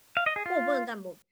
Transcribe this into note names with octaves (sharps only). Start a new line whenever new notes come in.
F5
D#5
G#4
F4